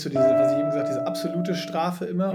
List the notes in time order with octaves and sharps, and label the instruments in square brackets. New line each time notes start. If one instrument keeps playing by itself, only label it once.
[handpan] D4 E5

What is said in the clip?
so diese, was ich eben gesagt, diese absolute Strafe immer.